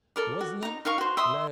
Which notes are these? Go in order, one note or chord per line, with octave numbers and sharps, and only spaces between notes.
A4 A#4 D5
F#4
D#4 A#5
D#4 A#4 F5 C#6
F#4 C5
E5 C6 D#6